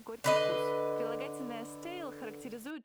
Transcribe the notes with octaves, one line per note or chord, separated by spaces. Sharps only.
D3 B4 D#5